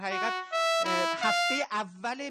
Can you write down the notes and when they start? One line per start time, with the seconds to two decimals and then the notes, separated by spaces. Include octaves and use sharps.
0.11 F#4
0.52 E5
0.84 E4
1.22 F5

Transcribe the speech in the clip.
حقیقت هفته اول